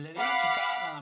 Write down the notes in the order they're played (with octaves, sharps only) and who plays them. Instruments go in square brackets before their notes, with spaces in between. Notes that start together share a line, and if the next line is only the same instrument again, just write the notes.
[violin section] F5 F#5 B5 D6